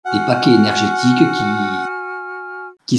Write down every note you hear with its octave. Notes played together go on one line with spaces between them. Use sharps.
F#4 F#5 G#5 F6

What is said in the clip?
paquets énergétiques qui qui